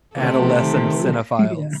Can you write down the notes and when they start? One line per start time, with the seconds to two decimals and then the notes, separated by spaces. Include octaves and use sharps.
0.16 C3 A3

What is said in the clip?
adolescent cinephiles.